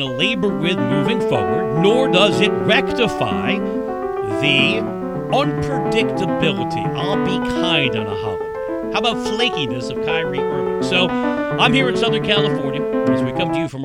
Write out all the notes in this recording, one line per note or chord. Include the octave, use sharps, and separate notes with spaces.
C5
C4
C4
G3
G3
D4
G3
A4
A3
F#4
A3
F#4
E3
A3
E3
A3
F#3
G4
F#3
G4
D4
F#4
F#4
G3
C4
A3
C4
F#4
G4
G4
E4
F#3
A2
F#3
F#3
C4
D3
D3
D3
D3
E3
A3
C3
E3
C4
G3
E3
E3
D3
D3
B3
B3
B4
E4
B4
A3
A4
A4
A4
A4
C5
E4
A3
A4
B3
A4
F#4
A4
C4
A3
A3
B4
F#3
A4
F#3
A4
C3
B3
B3
D4
D4
D3
D3
F#3
A3
D3
A3
D3
C4
A3
A3
C4
C3
C3
E3
E4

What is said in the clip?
to labor with moving forward, nor does it rectify the unpredictability. I'll be kind on a holiday. How about flakiness of Kyrie Irving? So I'm here in Southern California as we come to you from